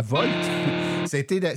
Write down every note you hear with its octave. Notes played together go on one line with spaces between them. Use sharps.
F3 D#4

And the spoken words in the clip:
Volt. C'était